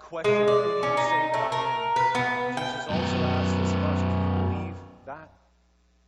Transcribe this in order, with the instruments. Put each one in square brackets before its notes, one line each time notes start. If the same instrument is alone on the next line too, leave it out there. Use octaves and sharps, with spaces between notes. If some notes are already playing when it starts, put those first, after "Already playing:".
[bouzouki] G#3
D5
C#4
D#4
A3
A#4
B4
B3
G5
[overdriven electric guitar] F#2 B3